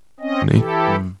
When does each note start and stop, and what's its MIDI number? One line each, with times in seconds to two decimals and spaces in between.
0.20 0.42 60
0.20 0.42 61
0.20 0.42 75
0.56 0.96 52
0.56 0.96 64
0.56 0.96 67
0.56 0.96 69